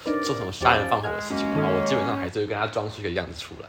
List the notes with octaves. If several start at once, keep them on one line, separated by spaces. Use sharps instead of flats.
C2 D4 D#4 A#4 B4 D5
E2 F3 C#4 G4 C#5 D5
G#3 G#5 F6 G#6
F#3 G#3 A#3 C#4
D#3 A4 D#5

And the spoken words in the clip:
做什么杀人放火的事情的话，我基本上还是会跟他装出一个样子出来。